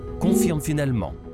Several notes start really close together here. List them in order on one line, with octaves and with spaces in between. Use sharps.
G#3 A#3 F#4 G4